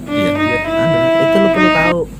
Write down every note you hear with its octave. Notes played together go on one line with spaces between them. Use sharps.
D4
D#4
E4
D#4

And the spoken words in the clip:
iya ada Itu lu perlu tahu.